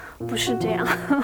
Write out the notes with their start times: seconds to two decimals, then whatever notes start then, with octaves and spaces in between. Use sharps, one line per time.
0.20 A#2
0.47 F#4
0.60 F3
0.68 F#4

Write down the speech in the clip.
不是这样。